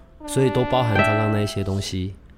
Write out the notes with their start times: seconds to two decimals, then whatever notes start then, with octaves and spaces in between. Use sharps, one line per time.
0.21 D4
0.95 E5 G5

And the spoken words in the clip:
所以都包含刚刚那一些东西，